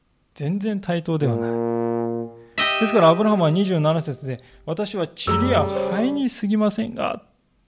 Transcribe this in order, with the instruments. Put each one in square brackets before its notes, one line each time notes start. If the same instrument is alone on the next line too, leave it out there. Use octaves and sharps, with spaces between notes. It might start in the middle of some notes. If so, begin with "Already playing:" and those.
[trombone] A#2
[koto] G4 D#5 E5
[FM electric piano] F#2 A3 A#5 [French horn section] C#3 G3 [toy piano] G#4 A4 E6
[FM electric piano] C5 C#5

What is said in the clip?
全然対等ではない。ですからアブラハムは27節で、私は塵や灰に過ぎませんが、